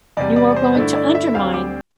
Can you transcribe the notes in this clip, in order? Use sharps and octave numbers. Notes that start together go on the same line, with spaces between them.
E2 C3 G3 D5
D5
C5
G2 D3 A3 E4 D5
D5
E5
D2 D3 G3 C4 F5
D6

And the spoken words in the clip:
you are going to undermine